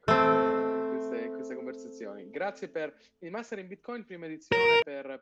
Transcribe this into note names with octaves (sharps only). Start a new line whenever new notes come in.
A3 C4
A#4